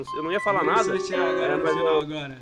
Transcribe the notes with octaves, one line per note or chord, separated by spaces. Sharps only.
C6
B6
D4 F#4 G4
C#4 F#4 C5 C#5 D#5 C7
G4 A5 C6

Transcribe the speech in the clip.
Eu não ia falar Vamos nada. sortear agora É, no final eu- agora.